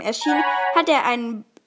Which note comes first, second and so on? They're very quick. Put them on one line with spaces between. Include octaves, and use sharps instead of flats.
A#5 G#5 F#5 B5 C#5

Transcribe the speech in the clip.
erschien, hatte er einen